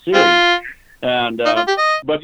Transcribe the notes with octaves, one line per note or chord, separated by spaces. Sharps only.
G#3 C4 F4
D#4
F4
G4
D#5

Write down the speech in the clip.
series, and uh, but